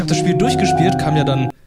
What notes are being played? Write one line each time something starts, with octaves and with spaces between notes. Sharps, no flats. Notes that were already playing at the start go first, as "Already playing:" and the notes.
Already playing: D#3
F#3 F5
F2 F#5
F5
F#5
C3 G5
C3 G#5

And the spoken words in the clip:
habe das Spiel durchgespielt, kam ja dann